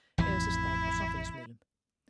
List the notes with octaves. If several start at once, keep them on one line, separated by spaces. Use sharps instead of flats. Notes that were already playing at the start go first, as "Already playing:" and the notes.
A1 F2 E3 E4